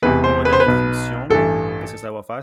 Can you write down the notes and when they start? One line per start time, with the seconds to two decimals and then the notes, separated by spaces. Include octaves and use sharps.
0.02 E1 E2 C3 E3 B4
0.24 C5
0.45 B4
0.53 C5
0.60 B4
0.66 B1 B2
1.30 A1 G2 E3 A4